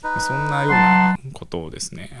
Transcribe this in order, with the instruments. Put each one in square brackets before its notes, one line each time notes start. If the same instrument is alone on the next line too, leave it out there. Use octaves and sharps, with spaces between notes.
[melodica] D#4 B4
[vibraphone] F#3 [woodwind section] F#5 A5 C6